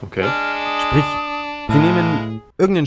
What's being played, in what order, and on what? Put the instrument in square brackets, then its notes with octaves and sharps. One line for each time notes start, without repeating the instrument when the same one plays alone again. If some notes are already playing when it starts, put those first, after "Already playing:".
[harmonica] G#3 [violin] D4 [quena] F6
[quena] D#6
[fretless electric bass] A2 [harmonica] E3 G#3 F5 [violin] G#4 [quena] A5